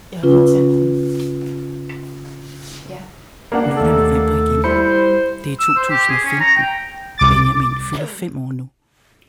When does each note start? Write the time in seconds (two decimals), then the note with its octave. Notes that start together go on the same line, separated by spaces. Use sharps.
0.23 C#3 C#4 F4 B4
3.52 A#3 D4 F#5
3.77 D#2 A3 A4 A5
4.64 G3 E4 C5 B5 C#7
5.60 E6
5.76 C5
5.90 G4
6.09 G#4
6.25 C#4
6.40 A#5
6.57 G5
7.18 C2 D6 A6